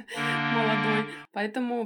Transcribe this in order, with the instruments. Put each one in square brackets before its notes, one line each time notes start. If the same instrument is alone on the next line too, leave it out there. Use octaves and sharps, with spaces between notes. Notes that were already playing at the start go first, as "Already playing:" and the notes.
[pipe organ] D3 A#3 D4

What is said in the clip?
молодой. Поэтому